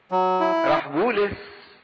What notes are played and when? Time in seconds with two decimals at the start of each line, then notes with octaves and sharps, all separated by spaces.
0.11 F#3
0.40 E4